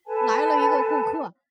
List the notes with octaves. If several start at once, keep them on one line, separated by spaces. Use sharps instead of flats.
A4 B4 G#5 A5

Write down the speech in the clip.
来了一个顾客，